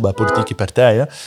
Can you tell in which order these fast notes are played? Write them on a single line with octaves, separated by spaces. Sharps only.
B4 G#4 E4 C4 A4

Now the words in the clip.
bij politieke partijen.